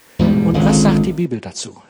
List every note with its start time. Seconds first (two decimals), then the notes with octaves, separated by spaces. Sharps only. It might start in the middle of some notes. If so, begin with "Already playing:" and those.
0.19 E2 G#2 B2 G3
0.54 G#1 C#2 D3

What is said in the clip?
Und was sagt die Bibel dazu?